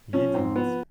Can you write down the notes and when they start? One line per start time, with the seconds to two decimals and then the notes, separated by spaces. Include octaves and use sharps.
0.13 F3 C#4
0.34 G#2 C4
0.55 F3 B3